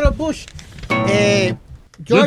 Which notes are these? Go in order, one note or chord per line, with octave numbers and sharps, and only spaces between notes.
B1 A2 C#5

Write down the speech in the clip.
los Bush. Eh, You're